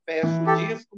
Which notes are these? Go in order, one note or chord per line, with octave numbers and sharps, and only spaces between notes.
E3
G4 A4